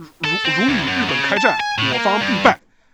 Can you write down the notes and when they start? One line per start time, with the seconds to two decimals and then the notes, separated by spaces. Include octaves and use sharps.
0.24 A4
0.45 C4
0.68 D2
0.87 F#2
1.09 C#3
1.37 A5
1.60 G#5
1.78 A2
1.93 A#3
2.20 G2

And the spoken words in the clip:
如如与日本开战，我方必败，